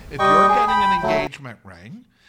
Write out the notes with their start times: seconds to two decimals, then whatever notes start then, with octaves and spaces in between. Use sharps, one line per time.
0.19 G3 D#5 G5 C#6
0.48 G#4
0.68 G5 B5
1.03 F#3 A3